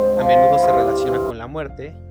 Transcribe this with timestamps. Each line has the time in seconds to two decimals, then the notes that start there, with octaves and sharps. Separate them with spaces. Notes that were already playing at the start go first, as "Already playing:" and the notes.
Already playing: G#2 C4
0.16 F3
0.52 E4
0.62 G2 F4
1.09 E3